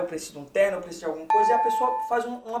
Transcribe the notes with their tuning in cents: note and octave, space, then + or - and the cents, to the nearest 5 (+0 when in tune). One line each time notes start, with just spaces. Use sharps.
A5 -5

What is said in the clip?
eu preciso de um terno, eu preciso de alguma coisa, e a pessoa faz um- uma